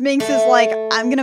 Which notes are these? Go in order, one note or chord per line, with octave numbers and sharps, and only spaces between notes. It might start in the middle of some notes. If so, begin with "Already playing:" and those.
A3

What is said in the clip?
Minx is like, I'm gonna